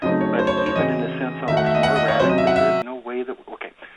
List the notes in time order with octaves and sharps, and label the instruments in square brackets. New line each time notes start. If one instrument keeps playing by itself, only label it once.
[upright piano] C#3 F#3 A3 C4 D#4 [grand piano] D#5
[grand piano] C#5
C5
C#5
C5
C#5
[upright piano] C#3 E3 C4 F#4 [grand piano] D#5
[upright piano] D#3 A3 D#4 F#4 [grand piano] E5
[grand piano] F#5
E5
D#5
F#5
D#5
C#5
[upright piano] C3 F#3 C#4 [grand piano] C5
[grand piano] D#5
E5
F#5
E5